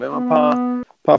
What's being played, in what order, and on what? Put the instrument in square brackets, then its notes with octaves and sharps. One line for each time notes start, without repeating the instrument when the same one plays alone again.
[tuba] B3